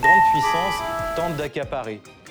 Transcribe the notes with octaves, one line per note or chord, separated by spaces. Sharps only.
A5 A#6
G#4 B5 D6
E4